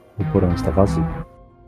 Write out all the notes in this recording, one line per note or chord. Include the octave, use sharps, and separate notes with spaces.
D#3
A2
C4
C#2
E3
F#1